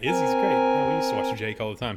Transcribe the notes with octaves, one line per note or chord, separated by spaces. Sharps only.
C4 A#4 G#5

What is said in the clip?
Izzy's great. Yeah, we used to watch Jake all the time.